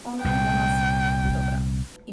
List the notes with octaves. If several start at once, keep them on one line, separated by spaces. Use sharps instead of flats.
C2 A#2 G5